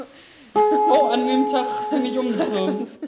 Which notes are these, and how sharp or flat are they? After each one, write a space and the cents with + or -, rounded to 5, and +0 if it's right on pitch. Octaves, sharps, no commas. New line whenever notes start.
G#4 +30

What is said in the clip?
Oh, an dem Tag bin ich umgezogen.